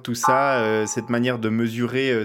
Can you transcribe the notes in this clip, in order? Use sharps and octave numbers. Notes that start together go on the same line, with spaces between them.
G#5 A5 C6 D6 E6 F#6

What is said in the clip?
tout ça, euh, cette manière de mesurer